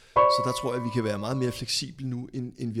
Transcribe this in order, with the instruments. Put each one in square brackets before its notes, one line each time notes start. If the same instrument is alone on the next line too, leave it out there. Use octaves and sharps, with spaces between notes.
[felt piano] C5 D5 B5 C#6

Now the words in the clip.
Så der tror jeg, at vi kan være meget mere fleksible nu, end, end vi